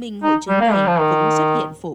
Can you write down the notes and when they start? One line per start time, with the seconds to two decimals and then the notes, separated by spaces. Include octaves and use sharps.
0.23 D#4
0.49 G3
0.61 A#3
0.73 G3
0.87 F3
1.00 D#3